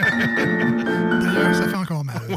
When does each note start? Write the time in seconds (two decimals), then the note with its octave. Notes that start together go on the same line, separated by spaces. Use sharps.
0.03 A6
0.12 A#2 A#6
0.37 F3 A3 D4 A#6
0.61 A#2 A6
0.86 F3 A3 D4 G6
1.11 A#2 F#6
1.28 F#6
1.36 F3 A3 D4
1.44 G6